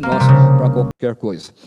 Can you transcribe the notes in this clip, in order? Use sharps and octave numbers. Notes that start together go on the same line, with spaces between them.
A#3
G3
C3
C#3